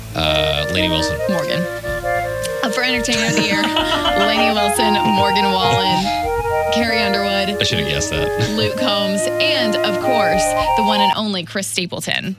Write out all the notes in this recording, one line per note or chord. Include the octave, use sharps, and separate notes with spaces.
D#4
D#5
A#4
A#4 D5
D#4 D#5
D#5
A#4 D5
C5 D#5
D5
F4
D5
F4
F4 D5
C5 D5 F5
C5 D5
A#4
A#4
A#4
A#4
D#4
D#4
F4 D#5
D4
D5 F5
D4
G#4 D#5 G5
G#4 F5 G#5
F4 G5 A#5
D#4
A#4
A#4
G5
A#4 F5 G#5
D#4 G5 A#5
D#4 F5 G#5
A#4 G5
G#5
A#4 D#5 G5
A#4
A#4 D5 F5
F4
F4
G#4 D5
G#4
D#4
G#4
D#4
C5
D5
D4 D#5
D4
F4
D4
F4
D4
G#4 D#5 G5
D4
C5
C6
C5 G5 A#5
C5 G#5
G5 A#5